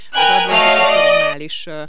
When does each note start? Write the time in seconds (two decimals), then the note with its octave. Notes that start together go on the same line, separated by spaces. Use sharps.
0.14 A#4 B4 G5 G#5 F#6
0.49 A3 F#4 C#5 D#5 F5 F6
0.85 D5 D#5